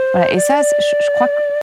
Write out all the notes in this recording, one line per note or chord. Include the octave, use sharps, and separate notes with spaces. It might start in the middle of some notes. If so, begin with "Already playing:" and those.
Already playing: C5
D5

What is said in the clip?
Et ça, je, crois que